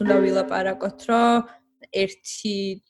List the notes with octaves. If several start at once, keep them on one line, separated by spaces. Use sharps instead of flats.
C4 G#4 A4 D5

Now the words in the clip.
უნდა ვილაპარაკოთ, რომ ერთი